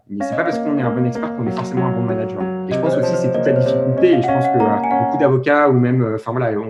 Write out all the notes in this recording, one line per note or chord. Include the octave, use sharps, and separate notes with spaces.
C#4 F5
D#5
F5
A#3
A#3
A#3
F#3
F#3
F#3
F#3
C3 D#5
C5
C#5
F3
C5
A#3 D#5
C#5
C5
C3 C#5
C#4 D#5
F5
F#5
C#4 F5
F#5
A#3 A#5
G#5
C#4 F#5